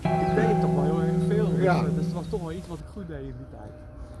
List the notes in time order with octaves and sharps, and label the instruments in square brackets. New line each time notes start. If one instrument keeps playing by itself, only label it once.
[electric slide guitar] E3 F#3 E5 G5 G#5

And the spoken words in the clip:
ik deed het toch wel heel erg veel. Dus, Ja. eh, dus het was toch wel iets wat ik goed deed in die tijd.